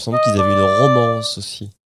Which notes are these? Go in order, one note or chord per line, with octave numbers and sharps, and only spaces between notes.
D#5
D5